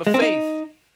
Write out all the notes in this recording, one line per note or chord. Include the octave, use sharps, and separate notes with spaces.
G#3
C4
D#4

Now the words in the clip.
of faith?